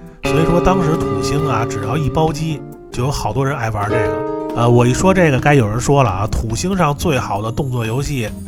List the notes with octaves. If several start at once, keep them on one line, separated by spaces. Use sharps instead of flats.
C#3 G4
D#4 G#4 A4 D#5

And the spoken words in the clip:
所以说当时土星啊，只要一包机，就有好多人爱玩这个。呃，我一说这个，该有人说了啊，土星上最好的动作游戏